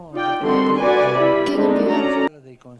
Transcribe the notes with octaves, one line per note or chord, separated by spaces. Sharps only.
D#4 F4 D5 G5
D3 D#3 G3 C4 F#4 C6
F#4 B4 D5 G#5
G3 E4 B5
D3 G#3 C4 D4 D#4
F#3 C#4 D4 A4 D5 A#5